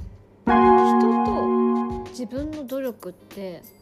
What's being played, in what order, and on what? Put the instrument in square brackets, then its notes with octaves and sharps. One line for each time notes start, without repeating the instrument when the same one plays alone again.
[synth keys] A#3 F#4 G#5 C6